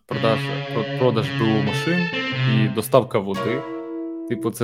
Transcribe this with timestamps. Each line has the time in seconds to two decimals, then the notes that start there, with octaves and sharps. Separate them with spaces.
0.11 C#3
1.23 C#3
1.67 A4
2.13 C4
2.32 C3
3.34 E4 A#4 C#5